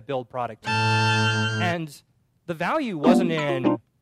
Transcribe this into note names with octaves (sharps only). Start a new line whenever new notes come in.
A2 A5 F6 G6
G3 A#3 B3 D4 F4 G4
B5 E6 C#7
F4
G3 C4 D4 D#4 F4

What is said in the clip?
build product teams, and the value wasn't in